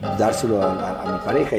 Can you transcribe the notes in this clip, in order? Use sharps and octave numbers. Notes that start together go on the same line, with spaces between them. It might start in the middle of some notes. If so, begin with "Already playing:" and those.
B1 C3 D#4 G4
F#2 D3 D#3
B3 C#4 F4 G#4 E5
A#3
G#4 A#4 D#5
D#2 C#3 E3 C4 D4 E4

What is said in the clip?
dárselo a, mi pareja.